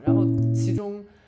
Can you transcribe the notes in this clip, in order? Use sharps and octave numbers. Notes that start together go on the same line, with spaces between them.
A#2 C#4 E4
A#2